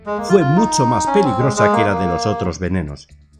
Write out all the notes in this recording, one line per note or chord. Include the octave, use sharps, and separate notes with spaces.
G#3
A#3
F4
F4
D#4
C#4
C4
G#3
G#3
A#3
A#3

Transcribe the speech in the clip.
fue mucho más peligrosa que la de los otros venenos,